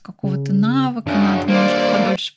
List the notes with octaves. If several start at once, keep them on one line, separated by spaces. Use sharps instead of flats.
C#3
F#2 C#3 D4
G3 A#3 C5 D5